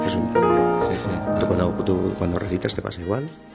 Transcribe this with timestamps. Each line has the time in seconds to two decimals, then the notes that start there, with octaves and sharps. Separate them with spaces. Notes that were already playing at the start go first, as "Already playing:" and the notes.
Already playing: A#3 D#4
0.13 A#2
0.35 F3 A#4
0.43 G#4
0.50 F4
0.57 A#1 G#4
0.81 A#1 A#4
1.04 G#2
1.27 G#3 D#4
1.50 A#1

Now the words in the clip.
Eso intento. Sí, sí. Tú, cuando, tú cuando recitas te pasa igual.